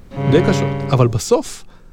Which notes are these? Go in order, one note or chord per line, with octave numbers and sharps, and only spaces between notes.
G2 C#3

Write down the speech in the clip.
די קשות, אבל בסוף,